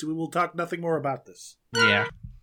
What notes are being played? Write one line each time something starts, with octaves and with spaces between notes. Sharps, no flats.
A#4 B5 F6 F#6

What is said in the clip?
So we will talk nothing more about this. Yeah.